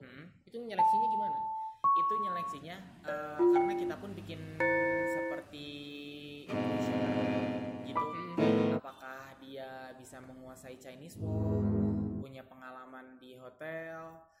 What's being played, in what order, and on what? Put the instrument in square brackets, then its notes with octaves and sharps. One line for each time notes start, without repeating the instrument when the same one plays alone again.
[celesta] A5
C#6
[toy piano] D5
F4
G5
[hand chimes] E4 C5 A#5 A6 C#7
[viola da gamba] F2 G#2 B2
[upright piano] B5 D6
[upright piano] A2 A3 B3 [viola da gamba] D#3 F3
[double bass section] G#1 E2